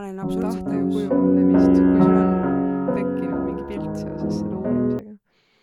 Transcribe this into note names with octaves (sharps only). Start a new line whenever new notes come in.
F#2 F#3
F#2 C#3
F#2 B3
C#2
F#3
C#3
F#2 B3
C#2
G#2 D#3
E2 G#2
B2 G#3